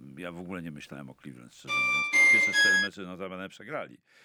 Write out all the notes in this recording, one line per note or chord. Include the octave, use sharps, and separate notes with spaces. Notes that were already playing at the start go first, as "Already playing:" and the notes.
D6
C7
G#6